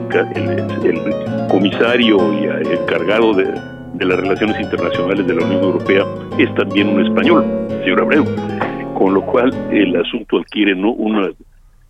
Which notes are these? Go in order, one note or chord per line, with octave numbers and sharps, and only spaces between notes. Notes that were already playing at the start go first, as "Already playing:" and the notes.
Already playing: A#2 F#3 B3
G5
G#2 F3 G#3 C#4 F#5
F5
E5
C5
E2 C#3 F#3 A3 B4
C#5
D#5
A#2 F3 A3 C#4 F#5
F5
D#5
E5
B2 G3 C4 D#5
D5
C#5
B2 G#3 C#4 C5
D#2 D3 F3 C#5
C5
B4
C5
D#2 D#3 G3 C4
D#5
E5
G5
E2 C3 F#5
F#2 C#3 F#5
F#5
F5
F#5
F#2 D3 G3 G5
F#5
C#5
E2 C3 E3 C#5
B4
A#4
A2 F#3 A#3 C#4 B4
C5
D5
G#2 D#3 F#3 B3 C#5
C5
B4
G#2 D#3 G3 B3 C5
C#5
A2 F3 A3 C#4 C5
A2 F#3 A#3 C#4 B4
C#3 F#3 A3
G#2 E3 G#3 B3 A#4
A#4
G#4
G4
C#3 F3 A#3 C#4
F#2 D3 F#3
E2 B2 G#3 C#4 D4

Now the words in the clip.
el, el, comisario y encargado de, de, las relaciones internacionales de la Unión Europea es también un español, señor Abreu con lo cual el asunto adquiere no una